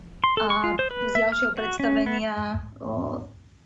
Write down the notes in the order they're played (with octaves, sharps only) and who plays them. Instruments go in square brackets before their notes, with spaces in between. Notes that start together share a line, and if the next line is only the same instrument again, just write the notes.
[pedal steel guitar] C6
A4
C#6
F4
C5
B4
E5
F6
F#4
C#4
B3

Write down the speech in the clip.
A z ďalšieho predstavenia o,